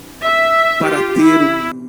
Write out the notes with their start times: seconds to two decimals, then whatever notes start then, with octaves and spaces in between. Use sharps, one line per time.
0.23 E5
0.86 F4 G4
1.20 E4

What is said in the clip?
para ter o